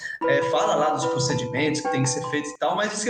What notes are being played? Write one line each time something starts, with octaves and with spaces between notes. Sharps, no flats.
E4 B4 B5
B5
B5
C6
E4 B4 B5
A5
A5
D4 G4 B4 G5
A5
C6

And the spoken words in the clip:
é, fala lá dos procedimentos que tem que ser feitos e tal, mas diz que